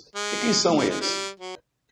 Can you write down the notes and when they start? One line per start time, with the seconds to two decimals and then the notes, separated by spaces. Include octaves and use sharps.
0.15 G#3
0.77 G3
0.89 G#3
1.01 G3
1.40 F#3